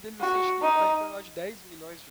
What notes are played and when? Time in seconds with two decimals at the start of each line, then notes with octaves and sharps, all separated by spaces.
0.20 F#4
0.62 D#4